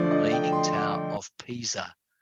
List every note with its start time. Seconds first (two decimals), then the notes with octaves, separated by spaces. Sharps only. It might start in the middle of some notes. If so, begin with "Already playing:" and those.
Already playing: D3 F3 A3 D5
0.11 D#5
0.32 G5
0.52 C6
0.74 D6